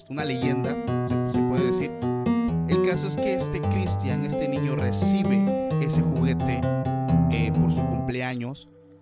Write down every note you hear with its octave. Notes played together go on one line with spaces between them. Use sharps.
A#3
B2
A#3
B2
B2
B2
F#3
A#3
B2
A#3
E2
F#3
D3
C4
D3
G2
G2
D3
C4
D3
G2
G3
G3
C4
D#3
E2
E2
C3
C3
C3
E2
D#3
E2
C3